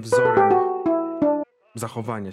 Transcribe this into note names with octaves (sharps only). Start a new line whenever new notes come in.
B4
A4
G4
F#4
E4
D4